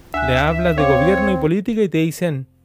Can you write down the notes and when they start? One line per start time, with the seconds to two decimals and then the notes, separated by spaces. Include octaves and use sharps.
0.14 D2 E5 G#5 F#6
0.78 C4 C#5 F5 D6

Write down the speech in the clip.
le hablas de gobierno y política y te dicen,